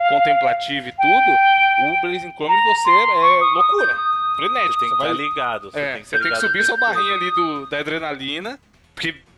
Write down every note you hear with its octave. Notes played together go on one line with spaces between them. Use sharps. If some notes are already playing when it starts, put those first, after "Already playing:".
Already playing: F5
G5
A#5
C6
C#6
D#6
D#6
G6
D#6
G6
F6
G6
G6
G6
D#6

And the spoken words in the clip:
contemplativa e tudo. O Blazing Chrome você é loucura. Você Frenético. tem que Você vai- estar ligado. Você é, tem que, você estar tem que subir sua tempo todo. barrinha ali do, da adrenalina, porque